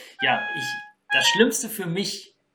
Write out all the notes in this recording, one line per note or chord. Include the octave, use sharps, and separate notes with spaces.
G5
G#5
G#5
A#5